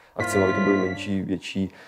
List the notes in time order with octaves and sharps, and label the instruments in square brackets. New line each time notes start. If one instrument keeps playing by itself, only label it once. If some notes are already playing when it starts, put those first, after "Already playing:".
[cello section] G2 D4 C#5 [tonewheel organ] A#3 E4 C5 [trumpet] F4 [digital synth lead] B6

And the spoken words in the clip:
A chceme, aby to byly menší, větší,